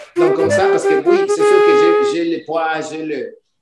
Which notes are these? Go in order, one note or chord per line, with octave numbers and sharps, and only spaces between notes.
F4
G4
G4
D5
G4
G4
F4
G4
G#4
G#4